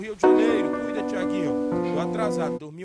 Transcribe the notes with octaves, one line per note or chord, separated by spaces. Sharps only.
B3 D#4 F#4
D4
D4
B3
D4
B3
F3
B3
B3